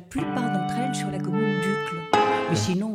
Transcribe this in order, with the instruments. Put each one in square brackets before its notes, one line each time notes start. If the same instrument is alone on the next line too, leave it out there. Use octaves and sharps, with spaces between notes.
[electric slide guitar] D3 G3 [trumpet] F#5
[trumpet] A4
[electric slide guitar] A2 A3 A5 [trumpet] C4 [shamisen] G#4